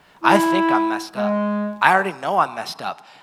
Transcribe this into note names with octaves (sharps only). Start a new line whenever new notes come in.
E4
G#3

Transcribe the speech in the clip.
I think I'm messed up. I already know I'm messed up.